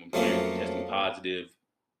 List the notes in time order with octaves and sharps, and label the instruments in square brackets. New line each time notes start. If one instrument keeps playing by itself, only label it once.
[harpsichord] F2 F#3 A3 A#3 C#4